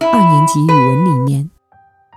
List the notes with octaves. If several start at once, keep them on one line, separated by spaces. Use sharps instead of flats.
E4
B4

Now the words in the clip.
二年级语文里面